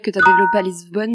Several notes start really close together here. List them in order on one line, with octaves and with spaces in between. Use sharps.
F#6 D#6 A#5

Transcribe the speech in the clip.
que t'as développé à Lisbonne,